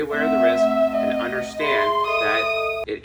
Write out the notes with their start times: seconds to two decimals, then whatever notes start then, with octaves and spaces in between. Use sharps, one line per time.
0.13 A3 C4 E5 F#5
0.94 D#5
1.61 G#4 E5 B5 C6
2.07 A4 D#5 E5 D#6